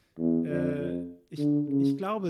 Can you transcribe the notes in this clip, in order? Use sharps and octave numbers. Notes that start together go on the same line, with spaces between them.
E2
F2
F2
D3
C#3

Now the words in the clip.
äh, ich, ich glaube,